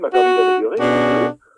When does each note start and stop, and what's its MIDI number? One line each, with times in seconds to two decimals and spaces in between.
0.13 0.56 66
0.79 1.26 47
0.79 1.26 61
0.79 1.26 62
0.79 1.26 66
0.79 1.26 68